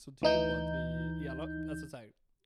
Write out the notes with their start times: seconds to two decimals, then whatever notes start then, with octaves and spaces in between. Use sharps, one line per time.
0.22 D2 E3 D#4 G6